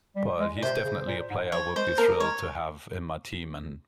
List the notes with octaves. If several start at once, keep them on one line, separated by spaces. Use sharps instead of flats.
G3
G#3
A#2
C3 C5
C#3
A#2
G#2
F3 C#5
G#3 C5
A#3 A#4
G#3 C#5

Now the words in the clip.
but he's definitely a player I would be thrilled to have in my team and